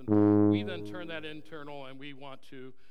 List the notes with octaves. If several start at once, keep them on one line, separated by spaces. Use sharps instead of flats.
G#2